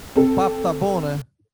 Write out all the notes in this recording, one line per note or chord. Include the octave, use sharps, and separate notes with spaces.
C4 A4